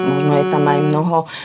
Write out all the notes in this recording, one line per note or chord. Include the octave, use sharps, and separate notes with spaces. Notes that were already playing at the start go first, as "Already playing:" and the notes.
Already playing: F#3
F#3